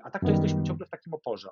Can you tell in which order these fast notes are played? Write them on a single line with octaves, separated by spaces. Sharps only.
F#2 B3 D#3 G3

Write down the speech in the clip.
A tak to jesteśmy ciągle w takim oporze.